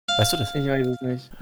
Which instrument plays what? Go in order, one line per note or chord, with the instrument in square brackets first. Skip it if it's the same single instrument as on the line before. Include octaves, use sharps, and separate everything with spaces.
[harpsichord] F5